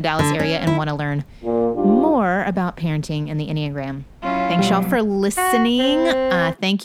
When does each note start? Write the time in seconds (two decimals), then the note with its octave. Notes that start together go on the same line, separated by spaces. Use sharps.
0.19 D3
0.39 C#4
0.67 E4
1.43 A#2
1.75 G#2 G3 D4 F4 G4
4.22 F#3 C#4 E4 F4
4.59 B2 F#3 G3
5.37 F#4
5.79 C4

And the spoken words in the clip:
Dallas area and want to learn more about parenting and the Enneagram. Thanks, y'all, for listening. Uh, thank